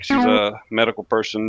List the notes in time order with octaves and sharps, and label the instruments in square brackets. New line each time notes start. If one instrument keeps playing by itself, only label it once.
[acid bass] C#4
B3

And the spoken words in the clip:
she's a medical person,